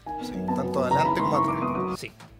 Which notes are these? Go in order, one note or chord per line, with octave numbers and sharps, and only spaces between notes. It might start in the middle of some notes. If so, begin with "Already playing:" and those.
D#3 G#5
B3
F#2
B3 A5
F#3
B3
C#3 A#5
E3 B5
G#3 C6
E3 C#6
E3 D6
B3 D#6
F#3 D#6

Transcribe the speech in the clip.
Sí, tanto adelante como atrás. Sí.